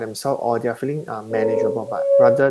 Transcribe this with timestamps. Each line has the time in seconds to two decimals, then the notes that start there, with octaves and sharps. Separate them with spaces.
1.31 C4 A4 A#4 C5 C#5
1.88 C#5